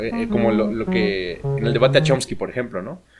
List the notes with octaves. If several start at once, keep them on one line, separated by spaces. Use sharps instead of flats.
A#3
G#3
F#3
C#3
C#3
C#3
D#3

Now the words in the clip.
Eh, eh, como lo, que en el debate a Chomsky, por ejemplo, ¿no?